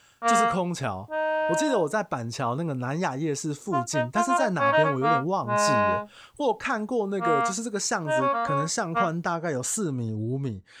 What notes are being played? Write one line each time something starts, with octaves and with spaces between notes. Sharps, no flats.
A#3
D#4
F4
D#4
F4
F4
D#4
C#4
D#4
C#4
A#3
G#3
A#3
D#4
C#4
A#3
C#4
A#3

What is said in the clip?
就是空桥，我记得我在板桥那个南雅夜市附近，但是在哪边我有点忘记了。我有看过那个，就是这个巷子可能巷宽大概有四米五米，